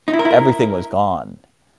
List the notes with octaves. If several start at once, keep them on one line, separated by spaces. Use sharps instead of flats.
D#4
E4
A#4
E4
A#4